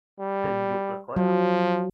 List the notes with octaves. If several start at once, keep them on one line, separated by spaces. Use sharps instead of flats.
G3
F3 F#3